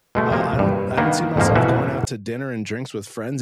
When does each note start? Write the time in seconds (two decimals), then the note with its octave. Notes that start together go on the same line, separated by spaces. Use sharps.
0.15 B2 G#3 A3
0.32 C3 F3 A#3
0.59 G2
0.98 D#3 A#3 B3
1.37 F2 G#2 F3 A#3
1.55 B2 E3 F#4 E5